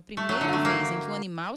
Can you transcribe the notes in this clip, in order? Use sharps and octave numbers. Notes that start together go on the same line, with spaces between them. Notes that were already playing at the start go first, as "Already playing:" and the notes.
A3
F#3
D3
A3
A#3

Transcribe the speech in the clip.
a primeira vez em que o animal